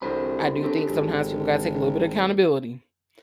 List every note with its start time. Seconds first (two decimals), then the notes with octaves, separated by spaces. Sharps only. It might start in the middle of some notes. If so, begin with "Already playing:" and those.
0.02 C2 D3 C5 B5
0.62 D4 G4 A4
0.89 G#1